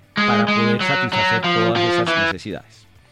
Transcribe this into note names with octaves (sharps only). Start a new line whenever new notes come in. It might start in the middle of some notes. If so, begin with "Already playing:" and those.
G#3
G#3
F#3
F#3
F3
F3
E3